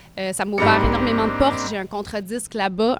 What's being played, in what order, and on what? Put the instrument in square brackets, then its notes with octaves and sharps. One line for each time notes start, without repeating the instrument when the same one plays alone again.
[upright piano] G#2 G3 C#7 [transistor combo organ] A#3 C4 D4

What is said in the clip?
Euh, ça m'a ouvert énormément de portes. J'ai un contrat disque là-bas.